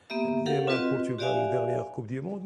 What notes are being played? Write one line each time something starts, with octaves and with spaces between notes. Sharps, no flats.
A#3 B3 G4 E5
G4 A4 A#4 F5 F#5
C4 F4 F#4 B4 D#5 C6
F#4 G4 D5 E5 F5 G#5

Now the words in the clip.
لعبنا مع البرتغال dernière Coupe du Monde.